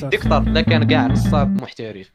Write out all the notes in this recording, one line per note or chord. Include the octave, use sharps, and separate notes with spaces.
A#1 A3
A3
A2 A#3
C4
A#1 G3
A3
G3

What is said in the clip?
الدكتور لا كان كاع نصاب محترف